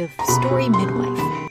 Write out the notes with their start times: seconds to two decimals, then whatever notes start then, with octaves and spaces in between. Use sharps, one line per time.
0.19 A#5
0.28 B2 B5
0.51 B2
0.74 G3 C6
0.96 B3
1.18 D#3 B5